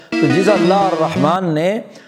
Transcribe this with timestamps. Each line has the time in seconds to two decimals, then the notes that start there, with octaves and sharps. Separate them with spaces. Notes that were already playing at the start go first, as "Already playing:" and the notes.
0.12 A#3 E4
0.30 B3 D#4
0.47 A#3 E4
0.56 G#3
0.65 F#3 D#5
0.81 E3
1.16 F#3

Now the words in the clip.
تو جس اللہ اور رحمان نے